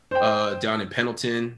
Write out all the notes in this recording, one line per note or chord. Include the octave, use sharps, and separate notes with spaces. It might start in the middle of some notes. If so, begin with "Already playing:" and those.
C5 G5